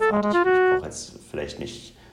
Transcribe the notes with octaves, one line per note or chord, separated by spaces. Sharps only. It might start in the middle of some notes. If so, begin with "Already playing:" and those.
A4
G#3
G#3
F4
F#4